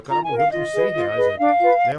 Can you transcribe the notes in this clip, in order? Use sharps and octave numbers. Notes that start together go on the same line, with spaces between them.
F4 A#5
G#5
A#4
F5
F4 D#5
G#4 B4
F4
G#4 B4
D4 F5
F4 B4